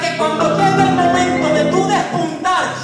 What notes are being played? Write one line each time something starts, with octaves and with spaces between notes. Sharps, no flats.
A3 D6
E3 E6
C3 F6
F2 G6
C4 A6
C4 B6
E3 C7
A3
A3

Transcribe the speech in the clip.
que cuando llegue el momento de tu despuntar,